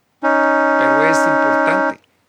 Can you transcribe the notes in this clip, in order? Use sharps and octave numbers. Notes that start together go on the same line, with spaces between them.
C#4 D#4